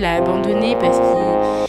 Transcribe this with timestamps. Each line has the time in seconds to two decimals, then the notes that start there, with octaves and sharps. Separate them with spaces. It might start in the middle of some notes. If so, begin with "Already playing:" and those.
Already playing: G4
0.17 C3 F3
0.50 A#2 D#5
0.83 C4
1.16 G#2 D#5
1.49 D#5